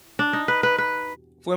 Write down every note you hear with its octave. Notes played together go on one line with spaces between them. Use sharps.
D4
D#4
B4
B4
B4